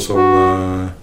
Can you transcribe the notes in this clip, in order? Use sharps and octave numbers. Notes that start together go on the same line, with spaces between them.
F#4